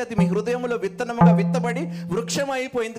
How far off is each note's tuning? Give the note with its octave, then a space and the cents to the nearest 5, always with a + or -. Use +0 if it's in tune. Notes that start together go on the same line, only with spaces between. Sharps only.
F3 -5
F3 -30